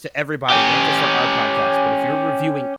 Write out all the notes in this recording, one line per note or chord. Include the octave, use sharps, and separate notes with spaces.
C#4 G4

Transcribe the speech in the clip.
to everybody, not just for our podcast, but if you're reviewing